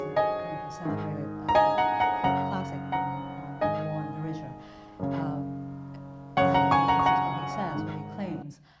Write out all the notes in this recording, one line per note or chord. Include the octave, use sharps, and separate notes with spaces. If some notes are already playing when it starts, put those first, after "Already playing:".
Already playing: F#2 D#3 F#4 G#4 C#5
D#5 G#5
G#2 D#3
A#5
D#5 G#5
F#5 A#5
F#5 A#5
F#2 C#3 F#5 A#5
F#5 A#5
G#2 D#3 D#5 G#5
F#2 C#3
F#2 C#3 C#5 F#5
F#5 A#5
G#5 C#6
F#5 A#5
C#6
F#5 A#5
G#2 D#3